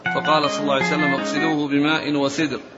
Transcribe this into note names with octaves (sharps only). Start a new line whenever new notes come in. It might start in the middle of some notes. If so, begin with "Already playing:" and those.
F3 F#5
F#5
G#3 C#4 D#5
F3 G#4
F4
G#3 C#4 D#4
F#4